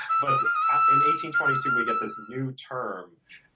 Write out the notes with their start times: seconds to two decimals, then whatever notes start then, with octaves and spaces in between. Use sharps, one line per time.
0.09 E6
0.27 D#6
0.38 E6
0.45 F6
0.55 D#6
0.63 E6
1.34 F6
1.45 F6
1.52 E6
1.64 E6
1.69 F6
1.87 E6